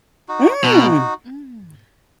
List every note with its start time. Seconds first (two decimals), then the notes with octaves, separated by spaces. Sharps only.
0.29 D#4 F#4
0.64 B2 D#4 F#4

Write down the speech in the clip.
Mm. Mm.